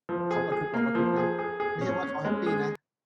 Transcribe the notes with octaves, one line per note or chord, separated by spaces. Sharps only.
F3
G#4
G#4
A#3
F3
G#4
G#4
G#4
C#4
C#4
G#3
G#4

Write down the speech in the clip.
เขาก็ทุกข์เราก็ทุกข์นะ ไม่ใช่ว่าเขา happy นะเพ